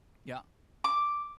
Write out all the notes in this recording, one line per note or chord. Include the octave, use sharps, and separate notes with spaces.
D6